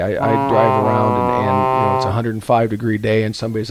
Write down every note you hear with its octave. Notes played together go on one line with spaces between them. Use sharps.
C#3
C3
B2
C3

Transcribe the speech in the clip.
I, I drive around and, and you know it's a 105 degree day and somebody's